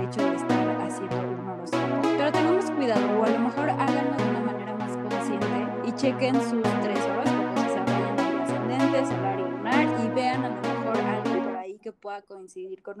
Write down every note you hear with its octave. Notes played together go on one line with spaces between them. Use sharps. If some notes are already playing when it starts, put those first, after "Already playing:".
Already playing: B2
C#4 E4
A#2 B3 D#4
B2
B2 C#4 E4
E4 G#4
A#2 D#4 F#4
B2 G#3 B3
A#3 C#4
B2
B3 D#4
B2 G#3 B3
B2
A#3 C#4
A#2 G#3 B3
B2
A#3
A#2 G#3 B3
A#3 C#4
B2 B3 D#4
A#3 C#4
B2 A#3 C#4
C#4 E4
B2
C#4 E4
B2
A#2 B3 D#4
B2
A#3 C#4
B2 G#3 B3
A#3 C#4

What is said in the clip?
hecho de estar haciendo un horóscopo, pero tengamos cuidado o a lo mejor háganlo de una manera más consciente y chequen sus tres horóscopos, o sea, vayan al de ascendente, solar y lunar y vean a lo mejor algo por ahí que pueda coincidir con